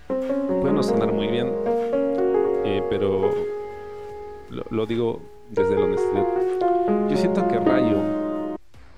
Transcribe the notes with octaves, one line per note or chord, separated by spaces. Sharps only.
C4
C#4
F#3
G#3
A#3
A#3
C#4
F#4
G#4
F#4
G#4
A#4
G#4
F#4
F4
F#4
F4
G#3
F#3
F4
D#4